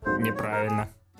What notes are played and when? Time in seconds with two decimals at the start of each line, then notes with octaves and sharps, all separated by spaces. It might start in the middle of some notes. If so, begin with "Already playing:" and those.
0.05 A#1 G#2 F#3 C4 C5
0.21 C5
0.35 C#5
0.51 A#4
0.67 G#4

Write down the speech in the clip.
неправильно.